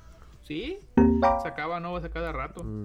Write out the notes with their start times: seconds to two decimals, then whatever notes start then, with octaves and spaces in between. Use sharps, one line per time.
0.97 D#2 A#3 C4 G4 A#5
1.22 C#5 F5 G5 A#5 B5 D6